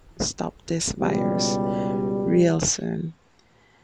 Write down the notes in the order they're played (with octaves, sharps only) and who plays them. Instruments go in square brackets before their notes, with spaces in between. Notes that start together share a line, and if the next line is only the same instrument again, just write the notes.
[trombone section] C#2 B2 G3